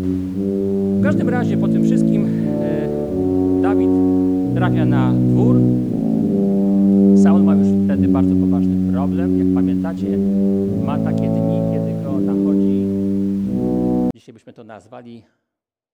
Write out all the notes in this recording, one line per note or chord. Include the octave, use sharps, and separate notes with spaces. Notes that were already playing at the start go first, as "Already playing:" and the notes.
Already playing: F#2
G2
A1 A2
D2 D3
F#2 F#3
B1 B2
A1 A2
G2
F#2
G2
A1 A2
G2
B1 B2